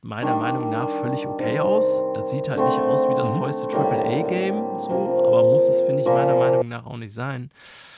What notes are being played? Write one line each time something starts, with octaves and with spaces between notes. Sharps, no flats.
D#3 G3 D4
C3 D#3 G3 C4
D3 A3 C4
A2 G3 A#3
C3 F3 A#3
A#2 F3 A#3